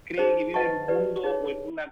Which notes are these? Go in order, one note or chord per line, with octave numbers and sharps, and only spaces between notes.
D#4 G#4 C5
B4 D#5 F#5 A5 C#6
G4 B4 D5
D#4 G#4 C#5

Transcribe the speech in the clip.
cree que vive en un mundo o en una